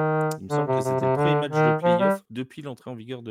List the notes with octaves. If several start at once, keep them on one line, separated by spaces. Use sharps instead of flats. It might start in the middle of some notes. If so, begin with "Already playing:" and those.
Already playing: D#3
D3
C3
C3
C3
D3
D#3
F3
G3